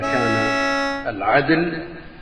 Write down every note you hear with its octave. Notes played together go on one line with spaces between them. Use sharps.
C#4 E5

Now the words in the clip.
كان العدل